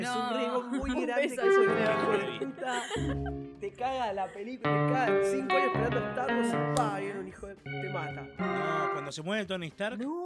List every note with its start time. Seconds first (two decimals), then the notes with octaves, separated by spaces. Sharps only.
1.42 G4
1.66 G#2 C3 D#3 F3 A3 C#4
2.96 C#2
4.65 D3
5.07 G3
5.50 F#4
5.75 C#2
5.92 G#3
6.29 A#3
6.53 D3
7.66 C#3 F#5
8.39 F#3 F4 G4 D#5 F5 A#6